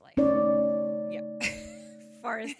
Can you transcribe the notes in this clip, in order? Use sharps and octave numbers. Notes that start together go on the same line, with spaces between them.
A3 C#4 D#4 C#5 D5